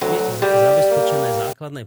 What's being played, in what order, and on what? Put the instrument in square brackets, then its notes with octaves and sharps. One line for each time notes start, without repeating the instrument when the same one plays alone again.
[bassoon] D2 [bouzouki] F#3
[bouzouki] G3 [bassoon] G4
[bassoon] A#3